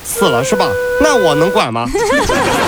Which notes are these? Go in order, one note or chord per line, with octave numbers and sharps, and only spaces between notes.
A#4
C5
B4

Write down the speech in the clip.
死了是吧？那我能管吗？